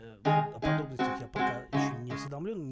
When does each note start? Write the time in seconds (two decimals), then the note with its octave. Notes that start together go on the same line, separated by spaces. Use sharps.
0.25 D#3 G#3 D#4 G#4
0.62 D#3 G#3 D#4 G#4
0.99 G#3 C4 F#4
1.36 G#3 C4 F#4
1.73 C#3 G#3 D#4 F#4
2.10 C#3 G#3